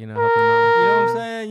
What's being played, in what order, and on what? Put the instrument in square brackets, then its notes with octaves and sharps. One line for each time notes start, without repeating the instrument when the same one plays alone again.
[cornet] A#4